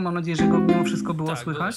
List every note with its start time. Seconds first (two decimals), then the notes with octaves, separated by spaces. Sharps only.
0.38 G#3 C4 E4 G4
0.53 F#4
0.69 F4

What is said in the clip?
Mam nadzieję, że go mimo wszystko było tak, było słychać.